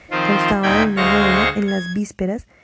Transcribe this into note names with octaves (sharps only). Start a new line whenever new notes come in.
D#3 F3 C4 F4 C5
D2 A#2 D#4 G5 B5 G#6
D2 G#3 C5 F5 C#6 A#6
G#6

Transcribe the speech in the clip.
constaba de una novena en las vísperas